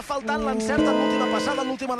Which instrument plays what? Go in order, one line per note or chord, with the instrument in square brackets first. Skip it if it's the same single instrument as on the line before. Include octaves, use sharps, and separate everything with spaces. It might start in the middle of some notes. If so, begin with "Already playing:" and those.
[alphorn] A3
[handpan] D#4 [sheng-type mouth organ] B4 C5 B5